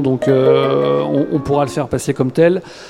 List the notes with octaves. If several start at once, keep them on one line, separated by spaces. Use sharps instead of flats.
D#5
G4 D5
A#4 D#5
G4 E5
G4 D#5
E4
G4
C#4
F4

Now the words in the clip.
donc on, pourra le faire passer comme tel.